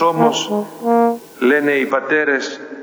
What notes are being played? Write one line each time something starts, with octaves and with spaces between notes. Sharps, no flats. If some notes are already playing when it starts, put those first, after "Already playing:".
A#3
G#3
A#3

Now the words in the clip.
όμως, λένε οι πατέρες,